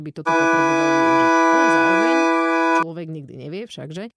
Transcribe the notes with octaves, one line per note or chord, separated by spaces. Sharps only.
E4 B4 G#5 D6